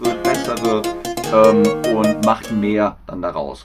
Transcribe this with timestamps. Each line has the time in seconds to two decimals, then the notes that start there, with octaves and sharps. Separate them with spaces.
0.04 G#2 F3 G#3 F4
0.25 F4
0.34 C#4
0.44 D#4
0.57 G#4
0.65 F4
0.84 F4
1.05 F4
1.17 F4
1.24 D#2 D#3 A#3 G#4
1.44 A#4
1.65 C#5
1.84 D#5
2.04 D#5
2.23 D#5
2.43 A#2 C#5
2.48 G#3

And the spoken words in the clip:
wird, besser wird ähm, und macht mehr dann daraus.